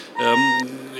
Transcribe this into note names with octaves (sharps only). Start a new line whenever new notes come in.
A#5